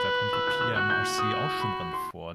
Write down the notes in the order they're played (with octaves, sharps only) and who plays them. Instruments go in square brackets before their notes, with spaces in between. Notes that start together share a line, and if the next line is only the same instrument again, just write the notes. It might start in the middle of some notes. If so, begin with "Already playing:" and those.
Already playing: [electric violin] B4 [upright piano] F#6
[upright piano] E6
F#6
E6
[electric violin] F#4 [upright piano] F#6
[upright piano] G6
D#6
B5
C6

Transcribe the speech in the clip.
da kommt die PMRC auch schon drin vor.